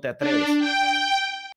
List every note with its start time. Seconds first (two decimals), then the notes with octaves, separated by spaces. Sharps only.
0.20 D4
0.59 G5